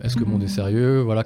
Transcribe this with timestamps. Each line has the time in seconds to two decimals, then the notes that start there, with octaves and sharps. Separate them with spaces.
0.06 B2
0.16 A#3
0.26 G3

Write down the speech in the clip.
Est-ce que monde est sérieux? Voilà,